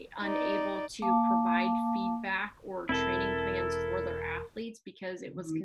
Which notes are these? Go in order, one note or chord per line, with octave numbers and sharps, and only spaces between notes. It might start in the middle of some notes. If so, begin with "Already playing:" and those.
D#4 D5
A#3 F5 A5 D6
E1 C4 E4 A4 A#4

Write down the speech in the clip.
unable to provide feedback or training plans for their athletes because it was mm-hmm.